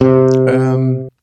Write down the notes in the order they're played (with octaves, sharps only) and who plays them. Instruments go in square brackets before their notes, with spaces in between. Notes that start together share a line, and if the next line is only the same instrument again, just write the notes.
[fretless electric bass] C3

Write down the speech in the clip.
ähm,